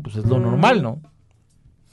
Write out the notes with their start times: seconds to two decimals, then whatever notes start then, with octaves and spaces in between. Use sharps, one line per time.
0.24 A2 F#3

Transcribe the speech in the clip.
pues es lo normal, ¿no?